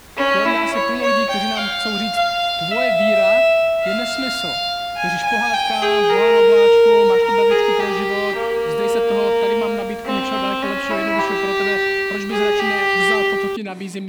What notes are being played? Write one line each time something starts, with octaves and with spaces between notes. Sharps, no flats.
C#4
E4
C#5
C#5
G5
F5
F5
E5
F5
G#5
G#5
G5
G#4
A#4
A#4
G#4
G4
A#3
C4
C#4
E4
G4
G#4
G4